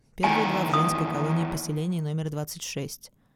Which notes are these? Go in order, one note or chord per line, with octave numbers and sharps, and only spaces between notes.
E2 D#3 G#5
D#6